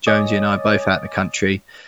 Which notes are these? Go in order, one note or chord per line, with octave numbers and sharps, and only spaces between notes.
C#5 D#5 G#5 D6 D#6 A6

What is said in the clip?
Jonesy and I both out of the country